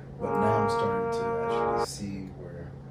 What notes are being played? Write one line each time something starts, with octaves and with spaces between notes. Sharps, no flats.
C#3 G#3 A#3
A#2 G#3